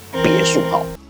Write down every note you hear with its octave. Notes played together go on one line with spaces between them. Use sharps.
E3 C4 A#4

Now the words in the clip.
别墅。哈，